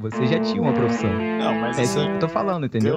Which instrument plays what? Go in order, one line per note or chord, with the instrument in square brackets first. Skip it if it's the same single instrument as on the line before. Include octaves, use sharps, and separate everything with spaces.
[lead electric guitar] A#2 [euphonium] A3
[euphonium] A#3
[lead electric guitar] G2
A2
A#2
[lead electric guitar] E3 [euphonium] A3
[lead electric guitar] F3
E3
[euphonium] G3